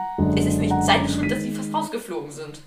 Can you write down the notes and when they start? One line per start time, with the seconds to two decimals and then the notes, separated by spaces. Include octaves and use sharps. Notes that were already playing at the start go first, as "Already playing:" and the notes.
Already playing: F#5 A#5
0.18 F#1 F#2 D3 G#3 D4
0.70 F#5 A#5
0.88 A#5 D6
1.23 D#3 G#3 B6 D#7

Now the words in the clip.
es ist nicht seine Schuld, dass sie fast rausgeflogen sind.